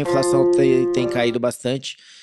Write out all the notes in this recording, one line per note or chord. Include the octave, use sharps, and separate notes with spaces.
F3
G3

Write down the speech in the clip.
inflação tem, tem caído bastante.